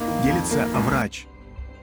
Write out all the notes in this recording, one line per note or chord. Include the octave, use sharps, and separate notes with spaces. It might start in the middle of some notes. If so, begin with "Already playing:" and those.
Already playing: A#3 D#4
D#3
F2
A#3
C#2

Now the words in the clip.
делится врач.